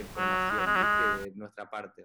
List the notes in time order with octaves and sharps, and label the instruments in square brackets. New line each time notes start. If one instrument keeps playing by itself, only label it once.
[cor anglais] F#3
G#3
F#3
G#3
F#3
G#3